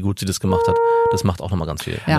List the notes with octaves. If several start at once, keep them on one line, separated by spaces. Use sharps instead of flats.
A#4